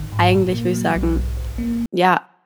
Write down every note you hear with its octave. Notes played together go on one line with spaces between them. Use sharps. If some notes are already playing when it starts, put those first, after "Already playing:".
Already playing: G#1 D#3
G#2
A#2
A#3
F#3
B1
G#1
G#1
A#3